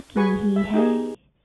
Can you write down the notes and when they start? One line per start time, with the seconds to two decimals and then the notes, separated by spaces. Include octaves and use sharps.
0.16 F#4 G#4 B4 G#5 C#6
0.56 E5
0.74 D#4 G4 G#4 D#5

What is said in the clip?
की ही है।